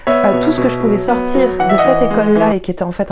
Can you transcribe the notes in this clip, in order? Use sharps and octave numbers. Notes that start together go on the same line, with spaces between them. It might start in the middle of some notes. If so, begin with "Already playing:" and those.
B3 C#5 E5
B2
B2
F#3
B3
F#3
E3 F#5
E5
D#5 F#5
E3
G#3
E3